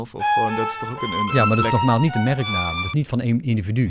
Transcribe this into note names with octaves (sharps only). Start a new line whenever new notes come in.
G#5
A4
C6
E6
A#5
F#5
D6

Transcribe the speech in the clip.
Of, of gewoon, dat is toch ook een, een Ja, maar dat is nogmaals niet een merknaam. Dat is niet van één individu.